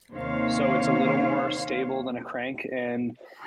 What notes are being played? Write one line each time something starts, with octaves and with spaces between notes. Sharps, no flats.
D#2 C3 D#3 C5 C#5 F5